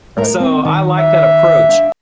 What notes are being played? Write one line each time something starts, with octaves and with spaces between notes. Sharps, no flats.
A2 A#4 A#5
C4
D#3
E5
D4 F5